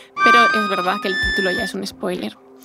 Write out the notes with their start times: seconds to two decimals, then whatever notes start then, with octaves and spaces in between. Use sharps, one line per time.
0.19 D6 G6
0.53 D#6
1.07 A6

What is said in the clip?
pero es verdad que el título ya es un spoiler.